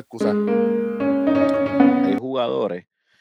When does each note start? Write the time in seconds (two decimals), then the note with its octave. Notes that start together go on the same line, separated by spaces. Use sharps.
0.20 G#3
0.47 A#3
1.00 C#4
1.27 D#4
1.35 C#4
1.41 D#4
1.54 C#4
1.66 C#4
1.80 B3